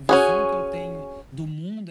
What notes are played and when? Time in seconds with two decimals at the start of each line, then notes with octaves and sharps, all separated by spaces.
0.09 C#4 F#4 G#4